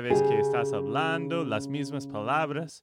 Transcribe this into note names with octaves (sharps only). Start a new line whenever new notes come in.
C#3 G4 G#4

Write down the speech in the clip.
vez que estás hablando, las mismas palabras.